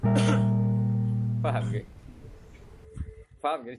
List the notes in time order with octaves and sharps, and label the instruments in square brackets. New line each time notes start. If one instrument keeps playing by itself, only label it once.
[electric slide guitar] A#2 G3 A#4 E5